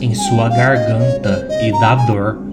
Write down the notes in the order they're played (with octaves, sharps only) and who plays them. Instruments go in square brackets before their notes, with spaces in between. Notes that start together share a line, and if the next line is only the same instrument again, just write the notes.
[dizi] G#5
G5
F5
D#5
C#5
C5
D#5
A#5
G#5